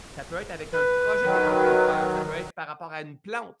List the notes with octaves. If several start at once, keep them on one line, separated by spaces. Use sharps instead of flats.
B4
D#3 F#3